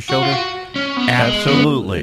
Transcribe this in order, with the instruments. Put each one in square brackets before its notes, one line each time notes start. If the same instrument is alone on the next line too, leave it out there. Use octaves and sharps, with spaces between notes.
[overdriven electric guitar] F#4
F4
F#4
C#4
B3
G#3
B3